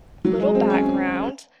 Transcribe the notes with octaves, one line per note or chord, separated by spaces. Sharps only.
F#3
G#3
C4
C#4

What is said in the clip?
little background.